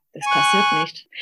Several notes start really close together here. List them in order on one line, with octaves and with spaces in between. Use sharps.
G#5 C#6 F#6